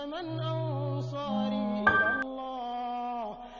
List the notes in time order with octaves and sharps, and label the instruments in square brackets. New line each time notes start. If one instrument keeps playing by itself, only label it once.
[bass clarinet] B2
G#3
[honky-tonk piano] D6 G6